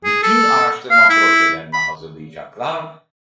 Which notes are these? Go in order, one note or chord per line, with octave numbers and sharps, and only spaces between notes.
G#4
A4
F5
E4
B5